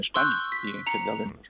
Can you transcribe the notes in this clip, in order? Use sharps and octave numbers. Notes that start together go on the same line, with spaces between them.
C6 C#6 E6 F#6 G6
B6
A#5 C#7 F7